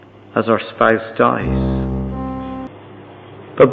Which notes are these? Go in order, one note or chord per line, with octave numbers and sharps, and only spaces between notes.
C2
C4